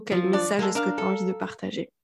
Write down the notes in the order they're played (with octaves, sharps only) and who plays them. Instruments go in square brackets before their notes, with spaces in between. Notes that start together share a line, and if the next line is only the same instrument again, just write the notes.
[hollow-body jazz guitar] F3
[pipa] D4 D5
[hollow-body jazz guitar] G#3 [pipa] A#3 A4
[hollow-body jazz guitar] D4 [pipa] A#4 F5
[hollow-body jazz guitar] A4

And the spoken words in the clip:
Quel message est-ce que tu as envie de partager?